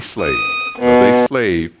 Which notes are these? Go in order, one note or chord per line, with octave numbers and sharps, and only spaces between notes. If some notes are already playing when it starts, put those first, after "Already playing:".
D#6
B2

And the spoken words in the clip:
slave. Does a slave